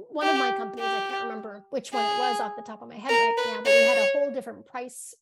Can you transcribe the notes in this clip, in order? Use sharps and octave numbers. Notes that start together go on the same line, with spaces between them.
G4
G4
G#4
A#4
B4
C#5